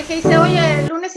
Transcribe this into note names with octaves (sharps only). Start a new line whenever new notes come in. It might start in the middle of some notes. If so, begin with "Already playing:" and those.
D3 E3 A3 D4 F#4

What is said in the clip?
dije, dice, oye, el lunes